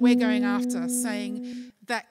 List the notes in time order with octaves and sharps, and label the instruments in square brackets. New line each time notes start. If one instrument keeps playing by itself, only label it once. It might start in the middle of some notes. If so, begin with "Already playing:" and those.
Already playing: [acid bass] B3